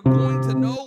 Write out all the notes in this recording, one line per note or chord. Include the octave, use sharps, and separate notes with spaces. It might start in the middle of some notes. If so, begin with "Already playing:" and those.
C3